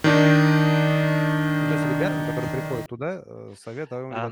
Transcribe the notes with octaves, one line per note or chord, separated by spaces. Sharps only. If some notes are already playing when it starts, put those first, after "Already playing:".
D#3 D4 D#4